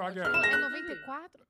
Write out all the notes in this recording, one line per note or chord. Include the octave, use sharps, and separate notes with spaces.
F6
E7
A#6
F#6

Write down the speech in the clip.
ótimo Qual- é nome, 94?